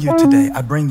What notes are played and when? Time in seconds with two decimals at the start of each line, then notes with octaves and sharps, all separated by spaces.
0.06 C#4
0.10 E4
0.25 C#4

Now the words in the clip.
you today, I bring